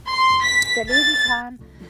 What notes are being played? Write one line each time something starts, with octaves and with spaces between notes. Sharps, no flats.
C6
B6
A6